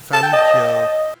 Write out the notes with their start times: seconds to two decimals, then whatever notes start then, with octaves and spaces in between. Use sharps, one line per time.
0.13 A5
0.23 G5
0.33 D#5